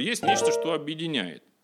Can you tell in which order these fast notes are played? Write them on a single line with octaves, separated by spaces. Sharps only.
F5 G5 D5 E5 A#4